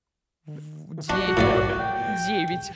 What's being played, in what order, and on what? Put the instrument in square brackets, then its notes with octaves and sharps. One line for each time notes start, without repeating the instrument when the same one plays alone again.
[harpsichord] D4 [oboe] F#4
[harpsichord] A2 F#3 D5
[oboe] G5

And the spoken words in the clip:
Де- Девять.